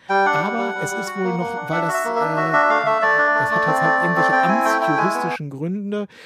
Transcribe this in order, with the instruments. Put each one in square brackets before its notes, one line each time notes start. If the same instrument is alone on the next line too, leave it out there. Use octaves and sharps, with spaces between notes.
[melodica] G3 G5
D4 F#5
G3
G3
G3
G3
F#4
A#3
A#3
D4
D4 E5
F#4
E5
A#3
D4 E5
F#4 E5
D4 E5
A3 F5
A3 E5
A3 D5
D4
A3
A3
C4
A3
A3
C4
C4 G5
E4 G#5
A3 G5
E4 G5
G#3 G#5
B3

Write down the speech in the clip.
aber es ist wohl noch, weil das, äh, das hat jetzt halt irgendwelche amtsjuristischen Gründe,